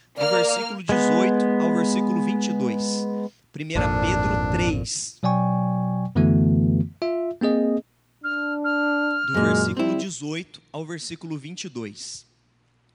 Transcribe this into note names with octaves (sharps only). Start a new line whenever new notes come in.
A#3 D5 F6
G#3 B3
G#1 F2 A#2 D4
B2 F#3 D5 G5 G#5 C#6
F#2 D3 E3 A3 B3 F#4
F4 E5
A#3 C4 G#4 D#5
D4 F6
F6
F#2 A#2 G#3
G3 C4 E4